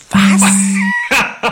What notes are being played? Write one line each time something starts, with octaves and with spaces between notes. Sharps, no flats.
G3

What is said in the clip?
Was?